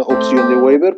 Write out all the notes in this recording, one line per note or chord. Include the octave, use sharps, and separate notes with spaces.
A3 C4 G4
G4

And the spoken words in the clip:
opción de waiver